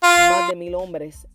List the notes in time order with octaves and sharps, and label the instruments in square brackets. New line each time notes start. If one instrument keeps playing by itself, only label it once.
[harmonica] F4